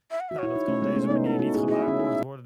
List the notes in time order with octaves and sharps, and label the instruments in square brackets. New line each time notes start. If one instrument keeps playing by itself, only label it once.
[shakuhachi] E5
F#5
[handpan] F#4 [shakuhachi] E5
[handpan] E4 [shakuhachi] C#5
[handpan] D#4
A3 C#4
G#3 B3
A3 C#4
B3 D#4
[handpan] C#4 E4 [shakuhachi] A4
[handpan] D#4 F#4
E4 G#4
[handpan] E4 G#4 [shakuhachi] D#5
[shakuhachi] E5
[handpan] C#4
D#4